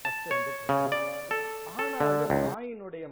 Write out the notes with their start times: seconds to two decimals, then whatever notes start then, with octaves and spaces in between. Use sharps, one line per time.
0.05 A5
0.31 C#5
0.69 C#3
0.92 D5
1.31 A4
1.79 A4
2.00 D3
2.30 C#2